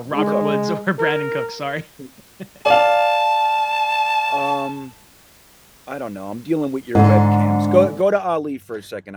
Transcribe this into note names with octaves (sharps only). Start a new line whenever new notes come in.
G#3
A#4
D5 F5 A5
G#2 D3